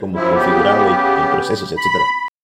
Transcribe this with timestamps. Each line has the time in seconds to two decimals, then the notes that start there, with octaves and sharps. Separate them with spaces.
0.15 F#2 F3 E4
0.34 C#3 B3 G4
1.77 B5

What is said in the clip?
como configurado en procesos, etcétera